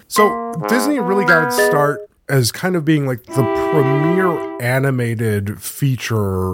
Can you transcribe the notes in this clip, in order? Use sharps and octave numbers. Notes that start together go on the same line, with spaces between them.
A#3 C6 B6
G#2
B3
F6 G6 G#6
G#4 D#5 A6
E4 G4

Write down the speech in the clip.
So Disney really got its start as kind of being like the premier animated feature